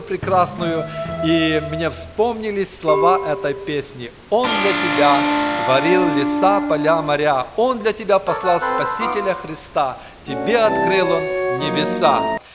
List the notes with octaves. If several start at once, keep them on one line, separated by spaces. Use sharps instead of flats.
G#2 C#3 G#3
D#3 A3 E5
E2 E3
G4 B5
D4 F4
A4 A#4 C#5 D5
F#5 A5
C4 A4 B4 C5 C6 F#6
B4
B3 D#4 F4 D#5 C6 D6
A3 C#4 D4 F#4
C3 E3 G3 A5
F#4 C#5
F3 F#3 A#3 D#4
A1 A3 C#4 A#5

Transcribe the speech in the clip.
прекрасную, и мне вспомнились слова этой песни. «Он для тебя творил леса, поля, моря. Он для тебя послал Спасителя Христа. Тебе открыл Он небеса».